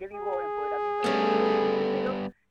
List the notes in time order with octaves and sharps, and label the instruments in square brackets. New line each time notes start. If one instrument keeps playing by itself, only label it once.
[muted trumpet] G#4
[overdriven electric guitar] G3 B3 [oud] A3 C#4